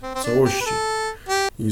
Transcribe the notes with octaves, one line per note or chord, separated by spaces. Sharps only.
C4
C4
D4
G4
B4
A4
G4